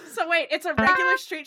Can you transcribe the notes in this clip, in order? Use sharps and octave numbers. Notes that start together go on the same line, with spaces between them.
A3
F#4
C5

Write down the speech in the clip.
so wait, it's a regular straight